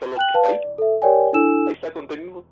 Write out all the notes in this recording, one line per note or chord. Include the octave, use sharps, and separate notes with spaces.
G5 F#6 F#7
B4 F5 A5
D5
A4 E5
G4 A#4 C#5 D5 G5 G#5
D4 E4 A4 G#5 E6 E7